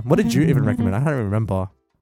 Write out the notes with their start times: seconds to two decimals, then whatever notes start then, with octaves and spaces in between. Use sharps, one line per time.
0.16 B3
0.24 A#3
0.35 F#3
0.43 E3
0.53 C#3
0.66 B3
0.79 A#3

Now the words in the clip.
What did you even recommend? I don't remember.